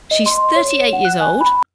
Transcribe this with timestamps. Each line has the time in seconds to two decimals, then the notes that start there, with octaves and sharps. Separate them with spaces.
0.11 D#5
0.26 C6
0.56 C#5
0.71 E7
0.93 F#5
1.05 F#6
1.20 G#5
1.41 B5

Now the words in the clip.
She's 38 years old.